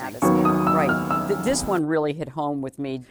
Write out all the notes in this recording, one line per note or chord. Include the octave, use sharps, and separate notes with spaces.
D#2 D#3 F#3 B3 C#6
D#6
E6
F6
E6